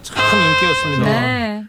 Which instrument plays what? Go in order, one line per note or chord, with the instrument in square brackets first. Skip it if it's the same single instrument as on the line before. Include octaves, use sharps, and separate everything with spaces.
[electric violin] C5